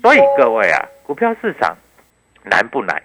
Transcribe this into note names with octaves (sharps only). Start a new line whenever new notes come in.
C#5 G#5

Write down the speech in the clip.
所以各位啊，股票市场难不难？